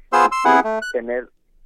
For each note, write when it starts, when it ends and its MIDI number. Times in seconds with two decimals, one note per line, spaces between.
0.13 0.26 59
0.13 0.26 65
0.13 0.26 68
0.13 0.26 72
0.13 0.26 84
0.13 0.26 88
0.32 0.44 84
0.32 0.44 88
0.45 0.60 59
0.45 0.60 64
0.45 0.60 68
0.45 0.60 78
0.64 0.79 57
0.82 0.90 90